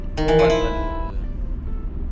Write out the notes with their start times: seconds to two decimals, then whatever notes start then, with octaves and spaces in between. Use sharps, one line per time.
0.17 D#3
0.28 E3
0.39 F3
0.50 E4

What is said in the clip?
en cuanto el,